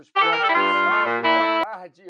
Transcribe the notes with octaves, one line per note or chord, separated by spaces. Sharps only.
G4
E3 A4
A#4
G3
A4
E4
G2 F4
G2
A3
A#2
A#2 E4
A3